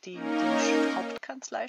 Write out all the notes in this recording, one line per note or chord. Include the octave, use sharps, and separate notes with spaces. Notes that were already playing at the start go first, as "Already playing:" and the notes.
A#3 C#4 D#4 A#4